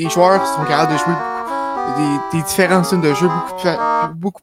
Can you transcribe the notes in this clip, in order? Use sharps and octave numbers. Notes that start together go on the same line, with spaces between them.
A3 G4
C#4 E4
B3 F#4
D4 F4
A#3
C#4 E4
B3 G4
E4
G3
A#3 C#4 F#4
G4
G#4
G3 A4
G#4
C4 E4
G#4
F#3
A#3 D#4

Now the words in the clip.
les joueurs sont capables de jouer beaucoup des, des différents styles de jeu beaucoup plus, beaucoup